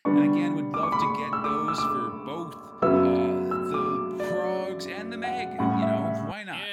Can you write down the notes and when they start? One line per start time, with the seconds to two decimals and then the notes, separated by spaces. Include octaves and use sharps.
0.05 D3 G3 B3 D4 C#6
0.74 D6
0.83 C#6
0.92 B5
1.02 C#6
1.33 E6
1.44 D6
1.68 E6
1.78 D6
2.82 F#2 C#3 F#3 B3 E4 E6
3.51 E6
3.74 D6
4.20 D5
5.24 F#5
5.58 A2 G3 C#4 F#5
5.82 E5
6.04 E5